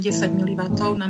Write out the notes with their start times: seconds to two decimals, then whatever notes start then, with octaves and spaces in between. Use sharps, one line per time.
0.09 A2 E3 A3 E4
0.70 A1 A2 G#3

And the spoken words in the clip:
10 mW na